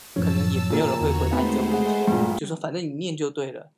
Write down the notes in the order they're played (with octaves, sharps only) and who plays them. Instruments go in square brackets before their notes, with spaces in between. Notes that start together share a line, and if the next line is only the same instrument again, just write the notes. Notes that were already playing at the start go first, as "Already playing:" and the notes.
[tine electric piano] F#2 A2 F3 [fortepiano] C#4 [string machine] A5 E6
[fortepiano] A#2 A#3
[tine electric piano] E2 D3 [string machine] F#4 C#5
[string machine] G#3 A3 C5 [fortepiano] B3 [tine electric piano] C4 D#4
[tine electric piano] G#4 F#5
[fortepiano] G2 A#2